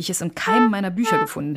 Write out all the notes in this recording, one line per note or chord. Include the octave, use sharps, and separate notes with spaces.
A4
A4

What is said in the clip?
ich es in keinem meiner Bücher gefunden